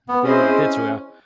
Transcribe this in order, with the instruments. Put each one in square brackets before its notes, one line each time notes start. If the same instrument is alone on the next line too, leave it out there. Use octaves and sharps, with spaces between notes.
[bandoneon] B3
[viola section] C4 E4 G#4 C5 D#5 [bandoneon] C#4